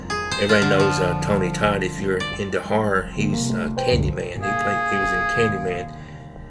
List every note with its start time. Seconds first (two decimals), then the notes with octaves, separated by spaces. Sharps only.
0.10 G#4
0.31 C5
0.49 F4
0.62 D3
0.80 F3
2.20 D5
3.18 D3 A#3
3.33 A#3
3.50 A3
3.77 B4 C5 G5
3.92 C2 F#2 D3
4.42 G#4 F5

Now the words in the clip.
everybody knows Tony Todd. If you're into horror, he's Candyman. He played. He was in Candyman.